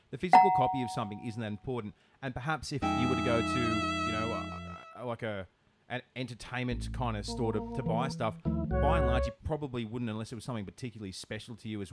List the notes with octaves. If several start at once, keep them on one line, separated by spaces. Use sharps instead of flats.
F#5 A#5
F2 G#3 D#4 E5 G5
A1
A#3
E3
D#2 D#3 F3 A3 E4
C2 A2 F#4 C#5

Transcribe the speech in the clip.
the physical copy of something isn't that important. And perhaps if you were to go to, you know, like a an entertainment kind of store to, to buy stuff, by and large, you probably wouldn't unless it was something particularly special to you as